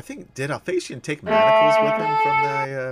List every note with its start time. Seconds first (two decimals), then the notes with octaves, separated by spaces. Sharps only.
1.27 A3
2.00 A4